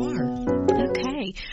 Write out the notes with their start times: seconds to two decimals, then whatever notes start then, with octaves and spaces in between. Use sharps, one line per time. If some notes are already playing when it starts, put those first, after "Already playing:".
Already playing: B2
0.19 B3
0.47 F#2 B4
0.68 G#4
0.75 F#3 C#5
0.89 B4